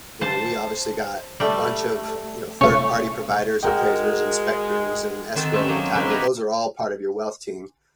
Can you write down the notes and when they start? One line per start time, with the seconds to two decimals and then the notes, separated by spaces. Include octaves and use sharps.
0.21 C5 A5
1.40 G3 A3
2.61 A3 C#4 C#6
3.63 G#3 F#4 A#4 G5
5.36 D#3 C4 F#4 A4
5.53 A3 C4 C#4
5.68 F#3 A#3 D#4 A#5
5.95 C4 D4 E4 A#4 B4
6.09 F#4 G4 B4 C#5 D#5 A#5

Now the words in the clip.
you know, we obviously got a bunch of you know third party providers, appraisers, inspectors, and escrow and title. Those are all part of your wealth team.